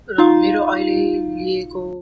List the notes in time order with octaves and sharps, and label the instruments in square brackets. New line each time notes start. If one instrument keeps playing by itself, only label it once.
[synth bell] D#4 F4 F5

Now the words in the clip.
र मेरो अहिले लिएको